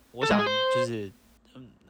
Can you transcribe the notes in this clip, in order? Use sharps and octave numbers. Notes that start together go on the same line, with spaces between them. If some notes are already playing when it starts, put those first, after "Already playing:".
A4
G#3
G#4
C5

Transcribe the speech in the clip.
我想就是，嗯，